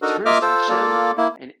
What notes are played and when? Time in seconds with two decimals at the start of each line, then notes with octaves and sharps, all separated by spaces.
0.02 D4 D#4 F#4 A4 A#4
0.26 A#3 F4 D#5 E5 D6 F6
0.42 F4 A4 C5 E6
0.69 A#3 F4 A4 D5
1.17 A#3 E4